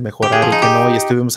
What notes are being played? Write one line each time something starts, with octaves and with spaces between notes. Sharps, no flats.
G4
G#4
F3
D#4
G4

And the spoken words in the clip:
mejorar y qué no. Y estuvimos